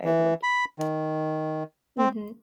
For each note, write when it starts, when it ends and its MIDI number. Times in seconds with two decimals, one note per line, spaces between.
0.05 0.34 52
0.43 0.65 83
0.79 1.63 51
1.98 2.09 60